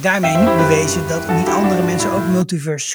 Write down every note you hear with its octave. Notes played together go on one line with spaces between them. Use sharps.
F#2 E5 G5
C5 E5
F#2 E4 G4
G2 G4 B4
G2
E2
E3
G2 F#4 A4
G2 E4 G4
G2 D4 F#4
G2
A2 E4
A2